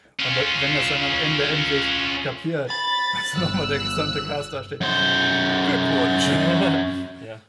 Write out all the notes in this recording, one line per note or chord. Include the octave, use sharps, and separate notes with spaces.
C#4 F4
B5 A6
G1 E6 F#6
F#2 C5